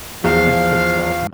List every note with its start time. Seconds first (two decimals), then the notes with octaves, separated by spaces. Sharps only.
0.24 E2 F3 F5